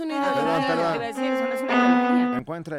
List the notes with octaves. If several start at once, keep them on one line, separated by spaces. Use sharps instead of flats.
C#4
C4
B3